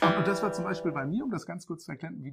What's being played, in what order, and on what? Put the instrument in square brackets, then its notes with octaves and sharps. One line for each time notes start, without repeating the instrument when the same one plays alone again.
[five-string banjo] E3 G3